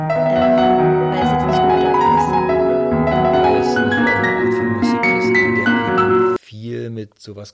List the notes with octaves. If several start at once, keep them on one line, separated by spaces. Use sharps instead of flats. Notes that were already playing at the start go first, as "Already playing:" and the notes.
Already playing: D#3
E5
B3
E5
E2 F#5
E5
F#3 F#5
D#3
B3
G#5
D#2 F#5
F#3
E5
F#5
C#3
G#5
F#5
B3 G#5
B5
A#5
D#2
G#5
F#3
G#5
C#3 E5
B3
D#2
E5
F#3 F#5
E5
C#3 F#5
G#5
B3
A#2 F#6
G#6
A#3
B6
F#3
A#6
A#2
A#2
A#3
F#3 C#7
A#2
B6
A#2
A#3 F#6
F#3
E6
A#2